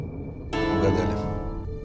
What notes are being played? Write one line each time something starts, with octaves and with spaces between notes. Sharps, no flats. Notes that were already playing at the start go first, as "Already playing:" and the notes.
G#2 D3 E4 A4